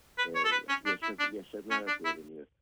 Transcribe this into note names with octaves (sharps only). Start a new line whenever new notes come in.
B4
C#5
A4
B4
C#4
D4
E4
D4
C#4
D4
E4